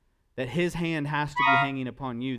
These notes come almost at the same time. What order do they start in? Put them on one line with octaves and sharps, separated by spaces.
B5 C#6 D#6 A#5 F5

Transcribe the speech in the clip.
That his hand has to be hanging upon you.